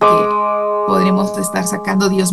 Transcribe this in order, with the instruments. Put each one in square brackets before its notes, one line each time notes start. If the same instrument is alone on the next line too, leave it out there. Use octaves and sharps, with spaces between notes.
[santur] G#3 D6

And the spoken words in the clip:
que podremos estar sacando Dios